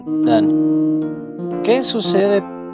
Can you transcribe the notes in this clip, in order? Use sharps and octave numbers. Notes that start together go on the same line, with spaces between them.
D#3
F3
F3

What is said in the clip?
Dan. ¿Qué sucede